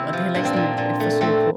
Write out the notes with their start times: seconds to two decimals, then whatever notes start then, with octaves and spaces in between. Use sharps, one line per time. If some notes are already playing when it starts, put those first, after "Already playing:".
Already playing: C3 E4 G4
0.13 F3
0.35 A#2 D4
0.45 C4
0.53 A#2 D4
0.78 A#2
1.00 A3
1.21 A3 C4